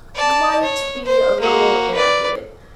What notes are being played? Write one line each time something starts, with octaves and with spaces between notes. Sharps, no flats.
D5 A5
C#5
C5
A#3 F#4
B4 D5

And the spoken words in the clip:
might be a little inaccurate.